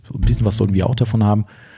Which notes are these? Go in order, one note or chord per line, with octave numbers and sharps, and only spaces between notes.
A2